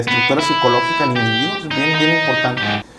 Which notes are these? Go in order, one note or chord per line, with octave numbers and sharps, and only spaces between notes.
B3
E4
G4
D#4
D#4
G#2 G4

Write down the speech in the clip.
estructura psicológica del individuo, es bien, bien importante.